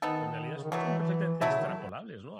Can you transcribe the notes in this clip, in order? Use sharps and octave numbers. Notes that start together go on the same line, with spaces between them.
D#3 B3 D#4 A4
C#3
D#3
B2 E3 F#3 A3
B2 F#3 A3 E4
C#3
D#3
F#3